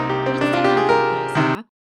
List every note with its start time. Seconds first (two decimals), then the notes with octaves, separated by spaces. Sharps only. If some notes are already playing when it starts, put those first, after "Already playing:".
Already playing: C2 C3 A#3 C4 D#4
0.09 G4
0.26 C4
0.41 D4
0.53 F4
0.64 G4
0.77 G#4
0.89 A#4
1.35 C3 D#3